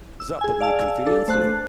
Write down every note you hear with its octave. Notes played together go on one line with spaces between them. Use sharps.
E6
G#4 G#5
D5 F5 A5 E6
D4 A4
A3 C5 A5 F#6